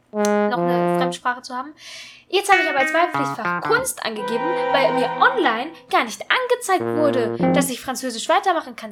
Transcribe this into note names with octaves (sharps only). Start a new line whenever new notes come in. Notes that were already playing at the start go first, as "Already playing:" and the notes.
G#3
F3
F#4
D#4
C#3
F3
D3
E3 C4 B4 C5 G5 A#5
A#2
G#1 F3 C4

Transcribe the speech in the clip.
noch eine Fremdsprache zu haben. Jetzt habe ich aber als Wahlpflichtfach Kunst angegeben, weil mir online gar nicht angezeigt wurde, dass ich Französisch weitermachen kann.